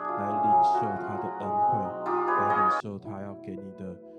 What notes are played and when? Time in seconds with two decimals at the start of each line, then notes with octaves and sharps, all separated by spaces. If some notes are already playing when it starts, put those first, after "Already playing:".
Already playing: A3 D4 G#4
0.09 F4
0.31 C#4
0.52 F#3
0.74 F4 F#4
0.96 F4
1.18 F#3
1.40 G#3
1.62 C4
1.84 D#4
2.06 D#4 F4 G4
2.27 G#3 B4 C#5
2.49 G#3 C#5 D#5